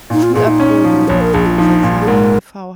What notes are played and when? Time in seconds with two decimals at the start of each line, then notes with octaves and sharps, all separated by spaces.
0.10 A#2 D#4
0.23 F4
0.35 A#2 G#4
0.47 D#4
0.60 C#4
0.84 F3
1.08 A#1 C#5
1.21 A#4
1.34 A#1 G#4
1.46 F4
1.58 F3 D#4
1.83 A#2
2.01 G#4
2.07 G#2 A#4